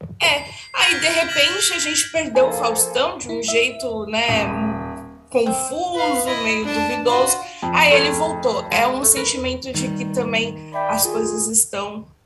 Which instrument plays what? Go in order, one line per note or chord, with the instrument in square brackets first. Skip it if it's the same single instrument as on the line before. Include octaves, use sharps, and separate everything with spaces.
[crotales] C7
F6 G6 G#6 A#6 B6 D7
F6 G#6 A#6 B6 E7 F#7
[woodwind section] F3 [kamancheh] A#3 A4 [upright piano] G#5
[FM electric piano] E4
E5
[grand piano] D#1 D#7
[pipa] C4
[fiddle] B4 F5
E4 D#5
D4 A5
F4 F#4
[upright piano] F2
[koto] A3 F4 G#4
G#3
A3
A#4 B4
[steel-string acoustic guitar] D#3 [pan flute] G3
[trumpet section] D5 G5 B5 [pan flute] E5
[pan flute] F4 [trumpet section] G#4